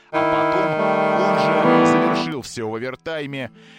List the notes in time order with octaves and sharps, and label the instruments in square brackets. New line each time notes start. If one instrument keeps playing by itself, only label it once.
[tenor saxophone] D#3 [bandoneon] E4
[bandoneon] G3 A3
[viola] E3 B3